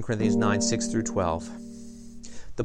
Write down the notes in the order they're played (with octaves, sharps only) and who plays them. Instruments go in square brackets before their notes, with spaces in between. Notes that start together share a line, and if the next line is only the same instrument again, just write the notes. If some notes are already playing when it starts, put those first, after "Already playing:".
[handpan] G3 A#3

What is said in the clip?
Corinthians 9, 6 through 12. The